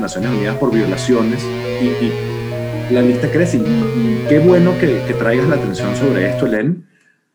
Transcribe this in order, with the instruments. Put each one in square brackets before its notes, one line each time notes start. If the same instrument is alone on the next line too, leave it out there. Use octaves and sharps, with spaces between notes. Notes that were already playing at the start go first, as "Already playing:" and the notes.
Already playing: [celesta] F#5
C#5
[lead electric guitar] C3
[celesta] G#4
E5
[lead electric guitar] C#3
[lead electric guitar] C3 [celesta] E5
[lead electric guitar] B2
[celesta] E5
[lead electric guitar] B2
[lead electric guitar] A#2 [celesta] F#4
[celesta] F#4
B4
G#4
G#4
F4
D#5
D#4
B4
A#4
D#5
A#4
[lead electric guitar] D3
C#3
[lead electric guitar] C3 [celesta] A4
[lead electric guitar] B2 [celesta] F#4
[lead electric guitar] A#2 [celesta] D5
[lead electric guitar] B2 [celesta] A4
[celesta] C5
C5
A#4
F#4
F#5
[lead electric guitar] B2 [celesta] D#5
[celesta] C5
D#5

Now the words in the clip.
Naciones Unidas por violaciones y, y la lista crece y, y qué bueno que, que, traigas la atención sobre esto, Elen,